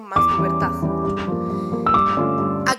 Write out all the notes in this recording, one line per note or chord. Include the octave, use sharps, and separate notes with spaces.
E2 D6
E3 G3 C#4 G4
E2
E3 G3 C#4 G4
G2
F3 A#3
G2
F3 A#3
E6
G2 D6
D3 A3 C#4 F4
G2